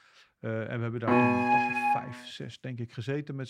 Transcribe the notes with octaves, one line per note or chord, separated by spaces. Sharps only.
B2 G#5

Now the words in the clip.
Eh, en we hebben daar toen een dag of vijf, zes, denk ik, gezeten met